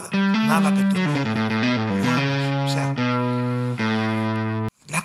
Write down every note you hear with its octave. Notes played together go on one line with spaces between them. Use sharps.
G3
A3
G3
F#3
D3
C#3
A2
A2
A2
B2
A2
G2
B2
C#3
B2
A2